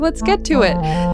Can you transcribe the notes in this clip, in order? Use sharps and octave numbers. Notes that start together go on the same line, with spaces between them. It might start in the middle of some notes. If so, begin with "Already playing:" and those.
A3
G3
F3
D#3
F3